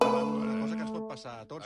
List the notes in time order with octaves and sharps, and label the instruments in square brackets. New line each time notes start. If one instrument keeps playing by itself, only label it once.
[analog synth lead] A3 [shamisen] B4